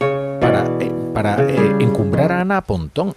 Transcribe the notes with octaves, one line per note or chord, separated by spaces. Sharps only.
C#3 C#5
B2 E3 D5
C#3
G3 G#4
F2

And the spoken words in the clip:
para, eh, para eh, encumbrar a Ana Pontón.